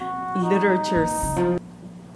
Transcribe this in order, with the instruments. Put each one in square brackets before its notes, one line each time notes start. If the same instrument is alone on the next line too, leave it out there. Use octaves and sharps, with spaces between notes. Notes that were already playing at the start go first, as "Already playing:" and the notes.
Already playing: [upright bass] C4 [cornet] F#4
[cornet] D#4
[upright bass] A#3
C#3
F3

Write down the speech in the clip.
literature